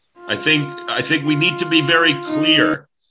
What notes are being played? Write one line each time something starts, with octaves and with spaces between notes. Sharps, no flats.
F4
F4
D#4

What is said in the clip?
I think I think we need to be very clear